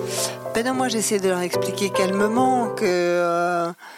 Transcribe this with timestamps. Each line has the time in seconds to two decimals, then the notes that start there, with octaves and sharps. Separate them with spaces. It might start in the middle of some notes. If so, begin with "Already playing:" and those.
Already playing: B2 G3 A4 C5
0.10 D5
0.17 C5 E5
0.45 C5 E5
0.72 C3 G3
1.53 B2 G3 B4 D5
1.94 C5
2.07 D5
2.18 A4 C5
2.35 C3 G3 C5
2.44 B4
2.54 A4
2.64 G4 B4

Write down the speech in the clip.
Ben non, moi j'essaie de leur expliquer calmement que, euh,